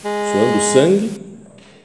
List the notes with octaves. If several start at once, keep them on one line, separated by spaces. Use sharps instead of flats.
G#3